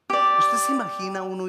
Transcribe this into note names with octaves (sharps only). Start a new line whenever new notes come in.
G4 D5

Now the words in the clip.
¿Usted se imagina uno